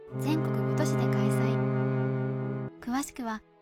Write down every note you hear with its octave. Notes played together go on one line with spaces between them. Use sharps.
C3 G#3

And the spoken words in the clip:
全国5都市で開催。詳しくは